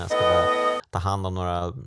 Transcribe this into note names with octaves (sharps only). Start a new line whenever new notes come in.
A2 B3 D#5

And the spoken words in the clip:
Jag ska bara ta hand om några